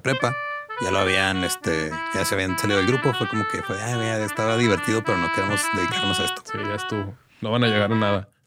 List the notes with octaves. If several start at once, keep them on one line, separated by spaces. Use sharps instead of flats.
C5
D5
A4
B4
A4
G4
F#4
D4
E4
E4
F#4
G4
D4
E4
F#4
G4
A4
A4
G4
F#4
E4
D4
E4
F#4
E4
D4
E4
D4
E4
E4
F#4
A4
D4
E4
F#4
E4
F#4
E4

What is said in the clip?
prepa ya lo habían, este, ya se habían salido del grupo. Fue como que fue, ah, ya estaba divertido, pero no queremos dedicarnos a esto. sí, ya estuvo. No van a llegar a nada.